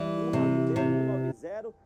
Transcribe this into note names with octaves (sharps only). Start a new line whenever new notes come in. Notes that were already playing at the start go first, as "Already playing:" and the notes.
Already playing: E3 G3
C3
C3